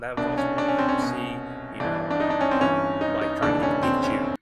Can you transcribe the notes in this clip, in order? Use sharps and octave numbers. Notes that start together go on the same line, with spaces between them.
C2 B2 D4
C#4
D4
C#4
C4
C#4
C2 B2
G1 G2 E3 D4
D4
D#4
D4
C#4
C4
G1 G2 E3 C#4
D#4
D#4
E1 D#2 C#3 E3 D4
C#4
C4
C#4